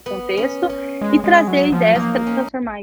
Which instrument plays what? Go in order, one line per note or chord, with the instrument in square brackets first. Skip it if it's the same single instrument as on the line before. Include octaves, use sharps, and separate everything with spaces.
[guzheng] B3
C#4
C#4
[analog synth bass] G#3
G#3
F#3
F3
[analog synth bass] A#3 [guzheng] D#4
[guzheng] C#4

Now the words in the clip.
contexto, e trazer ideias, transformar